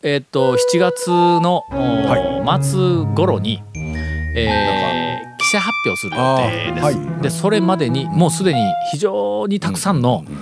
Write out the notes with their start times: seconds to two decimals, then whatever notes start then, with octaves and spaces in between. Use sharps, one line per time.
0.36 B4
1.08 A5
1.70 C2 C#4
2.41 C#3
2.89 G#2
3.75 D#2 D7
3.95 A#6
4.47 B2 G#5 A5 G6
5.41 D6
6.12 G5
6.42 A2
6.67 F4
7.07 E3
7.54 E4
7.89 E3
8.53 F5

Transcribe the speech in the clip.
えっ、と7月の、おはい。末頃に、えー記者発表する予定です。はい。でそれまでにもうすでに非常にたくさんの、